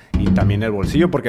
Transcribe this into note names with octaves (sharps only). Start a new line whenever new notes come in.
E2
F#2
G#2
D3
F#3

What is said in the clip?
y también el bolsillo, porque